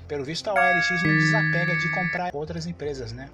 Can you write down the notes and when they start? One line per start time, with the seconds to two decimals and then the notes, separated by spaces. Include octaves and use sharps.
0.56 F5 D6 G#6 C#7
1.05 D#3 A6 B6
1.68 C#7